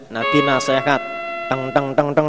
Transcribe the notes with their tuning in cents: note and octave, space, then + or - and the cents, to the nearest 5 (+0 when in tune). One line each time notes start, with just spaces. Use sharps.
G#4 +5 C#5 +0
F4 +0 E5 +45